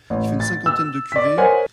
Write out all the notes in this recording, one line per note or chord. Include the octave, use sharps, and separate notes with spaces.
A1
A6
E6
D5 B6
A#4 C5 C#5 D#5 F#5 G#5